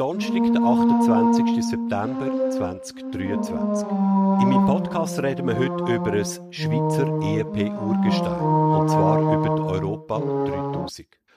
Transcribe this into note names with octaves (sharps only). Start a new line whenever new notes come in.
G#3
A#3
C4
C4
C4
A#3
G#3
A#3
G#3
G3
F3
G3
F3
D#3
G#3
G3
F3
D#3
D#3
C#3
C#3
F3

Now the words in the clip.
Donnerstag, der 28. September 2023. In meinem Podcast reden wir heute über ein Schweizer ERP-Urgestein. Und zwar über die Europa 3000.